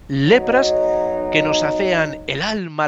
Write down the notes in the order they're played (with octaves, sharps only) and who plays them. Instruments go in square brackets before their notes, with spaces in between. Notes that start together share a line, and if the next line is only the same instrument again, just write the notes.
[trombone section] B1 F#3 D#4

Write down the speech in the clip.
lepras que nos afean el alma,